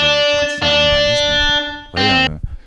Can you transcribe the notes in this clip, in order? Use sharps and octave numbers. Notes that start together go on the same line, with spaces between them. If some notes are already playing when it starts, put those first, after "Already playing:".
Already playing: D4
D4
C4